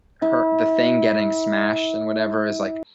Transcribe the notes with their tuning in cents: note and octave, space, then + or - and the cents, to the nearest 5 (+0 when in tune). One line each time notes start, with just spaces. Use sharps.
E4 -35